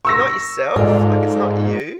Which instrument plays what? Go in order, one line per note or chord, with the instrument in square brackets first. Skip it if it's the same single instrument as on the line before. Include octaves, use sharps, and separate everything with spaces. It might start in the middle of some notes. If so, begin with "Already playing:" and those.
[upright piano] C#6 E6 A#6
[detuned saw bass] G#2 [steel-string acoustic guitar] F4 A4 D5